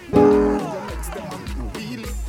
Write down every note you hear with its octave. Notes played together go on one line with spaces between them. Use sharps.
G#3 B3 D4 G#4